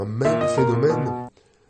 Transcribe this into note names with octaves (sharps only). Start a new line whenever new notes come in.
A#2 E5
A#2 D#5
A#2 A#4
A#2
B2
B2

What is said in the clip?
un même phénomène,